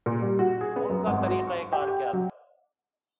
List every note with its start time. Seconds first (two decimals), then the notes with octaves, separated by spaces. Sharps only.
0.06 A#2
0.22 G3
0.39 F#4
0.61 G#4
0.76 B3
0.90 F#2
1.07 G#1
1.28 F#4
1.47 C#6
1.73 G4
2.13 F#3